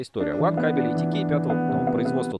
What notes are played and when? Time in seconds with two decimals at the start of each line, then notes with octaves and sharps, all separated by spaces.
0.20 D4
0.39 E3
0.57 B3
0.77 D4
0.95 E3
1.13 D4
1.32 E3
1.50 B3
1.69 C3
1.87 B3
2.05 B3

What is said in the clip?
история. One кабеля ITK, пятого, ну, производства